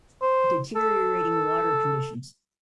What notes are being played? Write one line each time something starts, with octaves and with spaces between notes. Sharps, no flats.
C5
A4